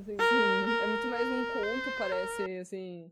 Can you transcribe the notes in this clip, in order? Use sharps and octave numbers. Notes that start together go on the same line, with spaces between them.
A#4
A#4
A#4
C5
A#4